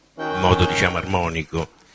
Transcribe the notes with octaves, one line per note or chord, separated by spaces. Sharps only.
D#3 C#4 F#4 G5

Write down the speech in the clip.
in modo diciamo, armonico,